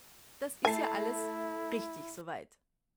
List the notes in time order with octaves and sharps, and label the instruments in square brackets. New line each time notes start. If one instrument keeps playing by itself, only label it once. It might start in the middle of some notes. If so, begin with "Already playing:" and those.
[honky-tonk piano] A3 A5 C7 [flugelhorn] E4 [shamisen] G#5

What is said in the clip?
Das ist ja alles richtig soweit.